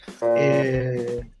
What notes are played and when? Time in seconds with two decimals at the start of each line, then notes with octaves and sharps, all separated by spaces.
0.22 A#2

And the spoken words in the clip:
Eh,